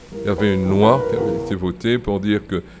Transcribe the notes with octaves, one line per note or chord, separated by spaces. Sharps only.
G2 E3 A#4
B4
F#2 D#3
B4
A#4
E2 C#3 E3 A#4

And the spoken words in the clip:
y avait une loi qui avait été votée pour dire que